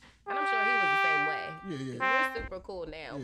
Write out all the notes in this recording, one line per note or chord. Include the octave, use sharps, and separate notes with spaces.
G4
C4